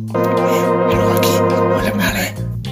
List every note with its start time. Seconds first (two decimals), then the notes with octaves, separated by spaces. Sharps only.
0.14 F3 B3 C4 A#4 C5 D#5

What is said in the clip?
Oye, algo aquí huele mal, ¿eh?